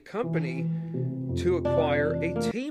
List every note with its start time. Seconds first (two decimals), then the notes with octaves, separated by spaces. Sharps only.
0.23 E3
0.58 E3
0.94 C3
1.29 F2
1.64 C3 D4
1.99 E3
2.36 A3 A#3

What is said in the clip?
Company to acquire a tea